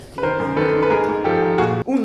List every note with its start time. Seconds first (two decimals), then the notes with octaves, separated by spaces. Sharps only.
0.18 B4
0.23 D#3 A#4 C5
0.40 F#2
0.56 D#3 A4 B4
0.74 D#3
0.83 B4
0.90 G#2 G#4 A#4
1.08 G#2
1.24 F3 G4 A4
1.42 F3
1.58 A#2 F#4 G#4